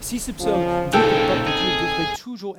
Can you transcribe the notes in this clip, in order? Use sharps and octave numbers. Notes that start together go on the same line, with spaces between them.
F2 C#3 F3
A#2 C#3 C4 D#4 A4 G5
G#4